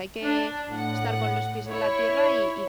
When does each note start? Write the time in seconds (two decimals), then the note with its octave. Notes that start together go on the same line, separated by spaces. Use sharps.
0.22 D4
0.69 A2 F#5
1.70 E4 C#5